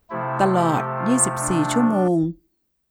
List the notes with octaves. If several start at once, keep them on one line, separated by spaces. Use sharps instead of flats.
C3 F3 A3 E4
G4
F4
D4